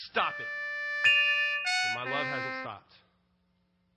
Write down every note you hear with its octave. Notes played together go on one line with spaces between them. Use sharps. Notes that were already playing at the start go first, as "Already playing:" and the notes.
D5
A6 D#7 F7
F#5
C4